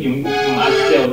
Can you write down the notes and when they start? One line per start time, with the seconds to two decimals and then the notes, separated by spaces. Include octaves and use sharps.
0.23 G#4 F#5 G#5
0.58 G4 A4 E5 F6 G#6 C#7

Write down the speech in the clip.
qui ont, accès aux